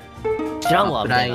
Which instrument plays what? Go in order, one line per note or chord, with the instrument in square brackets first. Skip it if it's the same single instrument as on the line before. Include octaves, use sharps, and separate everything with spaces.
[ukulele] A4
D#4
[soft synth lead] F5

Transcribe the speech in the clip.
知らんわ、みたいな。